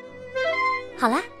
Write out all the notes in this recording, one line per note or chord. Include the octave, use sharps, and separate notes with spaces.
C5
E5
C6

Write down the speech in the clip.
好啦，